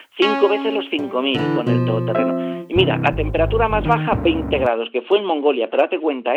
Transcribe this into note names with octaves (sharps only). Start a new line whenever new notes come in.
C#4
G3
D3 E3
B2 F3
C4 E5
G2 C3 E3
G#1
G#1
G1 G2
D#3
C#2 G2 A#2 C#3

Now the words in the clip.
cinco veces los 5.000 con el todoterreno. Y mira, la temperatura más baja, 20 grados, que fue en Mongolia, pero date cuenta,